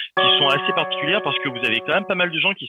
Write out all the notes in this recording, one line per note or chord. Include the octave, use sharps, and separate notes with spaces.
F#3 C#5 D5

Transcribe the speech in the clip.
qui sont assez particulières parce que vous avez quand même pas mal de gens qui